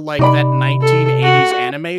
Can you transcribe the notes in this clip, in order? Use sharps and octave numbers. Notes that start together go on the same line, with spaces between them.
C3 D#4 D5 B5
A4
F#4